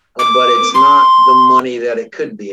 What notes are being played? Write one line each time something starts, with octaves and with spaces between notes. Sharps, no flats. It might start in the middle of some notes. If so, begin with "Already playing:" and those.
D6
C6